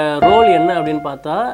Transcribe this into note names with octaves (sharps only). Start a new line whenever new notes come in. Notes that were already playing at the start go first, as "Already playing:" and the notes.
F5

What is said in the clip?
ரோல் என்ன அப்படின்னு பார்த்தா